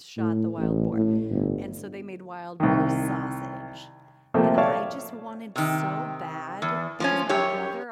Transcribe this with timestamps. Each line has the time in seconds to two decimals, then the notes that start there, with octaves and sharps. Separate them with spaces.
0.18 A2
0.58 A1
0.92 A2
1.31 G1
2.60 C2 D#3
4.34 C3 F3 A3 A#3
4.58 C#5 D5 E5 F5 A5 C#6
5.56 C3 D#3
6.62 E2
7.00 F3 C4 C#4
7.29 F#2 G4 C#5